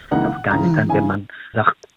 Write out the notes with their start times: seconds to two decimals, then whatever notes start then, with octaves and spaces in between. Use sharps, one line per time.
0.11 C#2 C#3 E3 A#3 D#4 F#5
0.50 C#2 C#3 E3 A#5
0.89 C#3 E3 G#5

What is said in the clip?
Afghanistan, mhm. wenn man sagt,